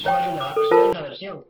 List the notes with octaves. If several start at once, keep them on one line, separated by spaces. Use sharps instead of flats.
C#5 G5 C#6
D6
A4
F4 A#4 C5 A5